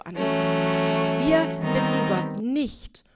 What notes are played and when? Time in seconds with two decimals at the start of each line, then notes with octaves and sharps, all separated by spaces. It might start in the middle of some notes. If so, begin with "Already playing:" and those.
0.16 E3 F#3 A3 C#4
1.60 D#3 G3 B3 C4 D#4 A#4